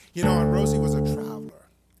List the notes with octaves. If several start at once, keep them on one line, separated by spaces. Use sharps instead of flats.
D2